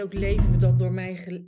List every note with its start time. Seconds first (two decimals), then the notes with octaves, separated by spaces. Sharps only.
0.16 F2
0.24 F#2
0.31 E3
0.38 G2
0.46 B2